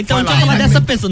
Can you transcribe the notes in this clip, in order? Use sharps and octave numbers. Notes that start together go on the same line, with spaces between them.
C3
C#3
G#3
C#3